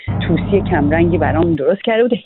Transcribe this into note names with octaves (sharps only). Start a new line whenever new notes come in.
G2 B2 F3 G#3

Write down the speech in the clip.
توسی کمرنگی برام درست کرده بود.